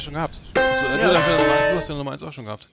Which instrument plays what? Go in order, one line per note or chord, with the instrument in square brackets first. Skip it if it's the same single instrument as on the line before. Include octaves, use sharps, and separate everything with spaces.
[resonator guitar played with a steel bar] C4 [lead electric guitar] C5
[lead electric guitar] D5 C6
[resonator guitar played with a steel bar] D#4 A4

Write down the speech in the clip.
schon gehabt. Achso, äh, Ja. du, hast ja Nummer, du hast ja Nummer 1 auch schon gehabt.